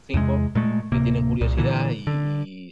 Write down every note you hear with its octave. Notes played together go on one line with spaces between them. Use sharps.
E2 C3 G#3
A#2 G#3 A3
D1 C3 A#3
C2 A#2
A#2 D3 E3
D3